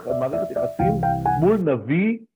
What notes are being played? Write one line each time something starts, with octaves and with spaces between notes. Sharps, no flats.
D5 E5
D5 E5
D5 E5
C2 C3 E3 F5 G5
F5 G5
F#5 G#5